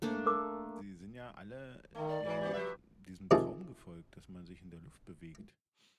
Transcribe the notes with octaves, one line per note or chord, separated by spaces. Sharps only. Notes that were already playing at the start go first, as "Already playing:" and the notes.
A3 A#3 D4
A#4 D6
D#3 A3
D5
E3 F#3 G#3
A#3 F#4 G4
F3 G4 B4 E5
C3 D#3 F3 G#4 A5